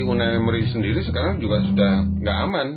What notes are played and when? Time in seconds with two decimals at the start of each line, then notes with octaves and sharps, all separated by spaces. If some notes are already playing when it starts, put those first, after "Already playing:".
Already playing: G1 G3
0.16 F#2
0.38 G1
0.61 B2
0.83 E1
1.05 E2
1.27 E1
1.50 B2 G3
1.57 F#3
1.65 G3
1.72 E1
1.94 E2
2.16 E1